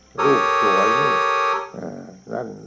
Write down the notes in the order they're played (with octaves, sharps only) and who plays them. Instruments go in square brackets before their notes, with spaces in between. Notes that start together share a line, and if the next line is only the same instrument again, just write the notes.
[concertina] G4 A4 A#4 C#5 D#6